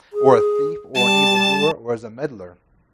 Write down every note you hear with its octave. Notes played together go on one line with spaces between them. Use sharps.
G#4
G3 A5